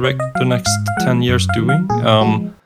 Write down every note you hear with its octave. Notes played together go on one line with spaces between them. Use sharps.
C3 C#5
D#5
F#3 F5
D#5
G#2 F5
F5
F3 G#3 F#5
F#2
F5
D#3 F#3
F5
A#2 G#4
F3 G#3 F#4